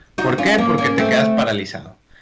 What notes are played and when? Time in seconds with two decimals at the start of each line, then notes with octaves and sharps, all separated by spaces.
0.18 D#4 F#4
0.38 C#4 F4
0.58 A#3 C#4
0.78 A#3 C#4
0.98 A3 C4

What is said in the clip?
¿Por qué? Porque te quedas paralizado.